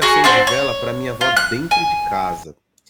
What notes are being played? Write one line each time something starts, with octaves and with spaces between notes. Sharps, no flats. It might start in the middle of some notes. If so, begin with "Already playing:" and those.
F#4 G#4 A#5 C#6
C4 D4 F#4 C5
C#5
F4
F#6
G#5